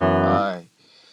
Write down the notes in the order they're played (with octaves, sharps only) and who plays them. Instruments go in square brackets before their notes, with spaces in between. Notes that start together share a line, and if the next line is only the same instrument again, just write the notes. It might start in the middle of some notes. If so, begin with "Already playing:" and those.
Already playing: [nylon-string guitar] F#2 E3 B3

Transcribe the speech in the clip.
はい。